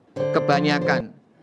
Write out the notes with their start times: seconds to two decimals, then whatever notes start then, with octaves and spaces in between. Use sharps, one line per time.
0.16 D3 C5
0.49 F3
0.81 F3 C5